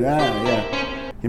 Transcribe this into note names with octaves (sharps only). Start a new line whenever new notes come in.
G4 C5
E4 A#4
C#4 C5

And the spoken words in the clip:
Ah, yeah, yeah. You